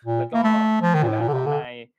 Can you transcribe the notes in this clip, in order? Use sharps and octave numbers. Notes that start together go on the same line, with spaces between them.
A#2
A#3
A3
F3
D#3
A#2
A2
A#2
D3
C3
D3